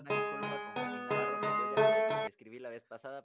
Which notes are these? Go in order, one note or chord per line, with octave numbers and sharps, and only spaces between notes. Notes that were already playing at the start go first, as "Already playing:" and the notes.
G#3
G#3
B3
G#3
G#3
A3
A3